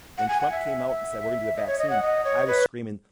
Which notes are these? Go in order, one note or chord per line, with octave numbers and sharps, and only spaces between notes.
F#5
G#5
F#5
E5
D#5
C#5
D#5
F#5
D#5
C#5
B4